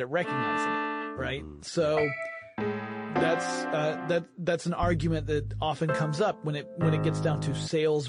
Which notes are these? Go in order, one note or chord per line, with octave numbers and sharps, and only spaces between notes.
A3 D4
E5 C#7 D7
A2 G#3
F3 C4 D4 F#4
G#1 G#2
A3 A4 C5
G#1 A#6 E7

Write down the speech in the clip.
at recognizing it, right? Mm-hmm. So that's, uh, that, that's an argument that often comes up when it, when it gets down to sales